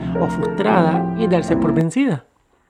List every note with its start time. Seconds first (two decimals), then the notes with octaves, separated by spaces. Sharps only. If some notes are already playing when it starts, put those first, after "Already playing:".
Already playing: D2 C3 F3
0.15 A#4
0.42 A4
0.68 A2 F3 C4 G4
0.94 G4
1.21 F4
1.48 C2 A#2 G3 C4 E4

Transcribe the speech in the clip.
o frustrada y darse por vencida.